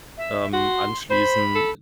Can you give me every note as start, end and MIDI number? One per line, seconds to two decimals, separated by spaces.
0.17 0.48 76
0.53 0.88 66
0.53 0.97 84
1.10 1.42 72
1.10 1.70 83
1.55 1.71 69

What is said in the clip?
ähm, anschließen.